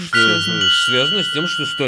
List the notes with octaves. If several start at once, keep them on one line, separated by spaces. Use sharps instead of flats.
F6 F#6 B6 F7
F#7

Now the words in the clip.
что связано? связано с тем, что сто